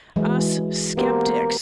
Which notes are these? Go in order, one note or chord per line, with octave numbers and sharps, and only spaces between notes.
E3 F#3 G#3
A#3 B3 G4 C5